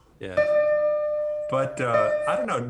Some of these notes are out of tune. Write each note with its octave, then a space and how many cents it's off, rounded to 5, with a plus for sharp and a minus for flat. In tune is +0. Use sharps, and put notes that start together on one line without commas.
D5 +35
D5 +45